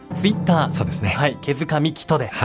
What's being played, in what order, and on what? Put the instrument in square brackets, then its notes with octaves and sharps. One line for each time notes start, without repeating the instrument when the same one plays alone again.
[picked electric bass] G#2 D3 F3 F#3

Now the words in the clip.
ツイッター。そうですね。はい。毛塚幹人で